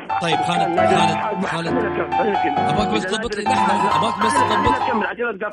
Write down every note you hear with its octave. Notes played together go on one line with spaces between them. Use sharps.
G5 A5
F#5 G#5
F5 G5
G#2 E3 G#3 E5 F#5
F5 G5
G5 A5
F2 D3 F3
G5 A5
F#5 G#5
G#2 D#3 F#3 A#3 F#5 G#5
G#2 F3 G#3 G5 A5
A5 B5
G#5 A#5
A5 B5
A#5 C6
A#5 C6
G#2 F3 G#3 A5 B5
A#5 C6
A5 B5
G#5 A#5